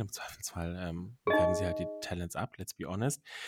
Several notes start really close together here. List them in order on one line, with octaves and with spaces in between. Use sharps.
G#4 D#5 D#4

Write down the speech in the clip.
Im Zweifelsfall ähm, werben sie halt die Talents ab, let's be honest.